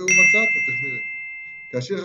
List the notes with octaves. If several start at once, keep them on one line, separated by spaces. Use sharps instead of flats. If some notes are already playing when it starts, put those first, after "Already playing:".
C7 E7